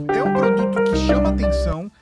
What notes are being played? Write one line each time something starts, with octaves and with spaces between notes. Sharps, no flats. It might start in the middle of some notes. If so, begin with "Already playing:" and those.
Already playing: D3
G4
G3 G4
C5
A#4
G3 C5
A#4
C2 D#4
D4
G3
D5